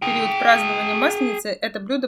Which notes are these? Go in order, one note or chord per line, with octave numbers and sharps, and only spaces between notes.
G#4 G5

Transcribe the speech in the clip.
период празднования Масленицы это блюдо